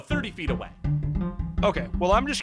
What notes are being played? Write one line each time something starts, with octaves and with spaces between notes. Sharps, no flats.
F3
F3
D3
D3
G3
F3
E3
F3
F3
G3
G3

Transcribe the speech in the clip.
30 feet away. Okay. Well, I'm just